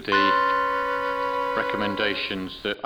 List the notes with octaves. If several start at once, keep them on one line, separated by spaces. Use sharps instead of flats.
C#4 B4 C6 F#6 A6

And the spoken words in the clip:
the recommendations that